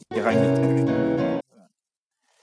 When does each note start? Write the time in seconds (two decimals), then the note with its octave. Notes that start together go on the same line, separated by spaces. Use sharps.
0.11 F#4 A4 C5
0.30 C3 E3 C#4 A#4
0.87 D#2 C#3 E3 G3
1.17 D#3 F3 B3 C#4 F4